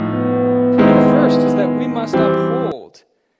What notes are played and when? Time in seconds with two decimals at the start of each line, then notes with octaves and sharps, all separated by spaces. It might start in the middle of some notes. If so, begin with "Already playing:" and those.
Already playing: A2 F3 D#4
0.11 B3
0.78 D#3 G#3 C4 E4
2.13 E3 G3 C4